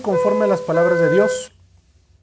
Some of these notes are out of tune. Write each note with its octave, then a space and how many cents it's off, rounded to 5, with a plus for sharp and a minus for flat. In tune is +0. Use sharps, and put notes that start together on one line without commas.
B4 +30
B4 +45